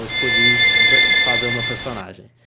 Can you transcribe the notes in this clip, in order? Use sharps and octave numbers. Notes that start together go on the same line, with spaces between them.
A6 C7